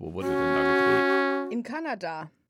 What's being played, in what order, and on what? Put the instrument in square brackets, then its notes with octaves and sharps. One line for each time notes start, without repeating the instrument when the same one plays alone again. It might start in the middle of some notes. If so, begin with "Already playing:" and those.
[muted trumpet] C#4 [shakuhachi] F#4